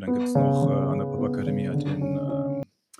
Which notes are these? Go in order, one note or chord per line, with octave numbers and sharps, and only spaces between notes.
B3
C#3
C#3
C#3
B3
C#3
D3
C#4
C#4